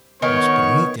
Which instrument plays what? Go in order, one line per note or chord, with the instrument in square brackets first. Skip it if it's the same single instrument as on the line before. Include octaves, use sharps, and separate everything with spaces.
[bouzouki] D#3 [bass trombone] B3 [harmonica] C#5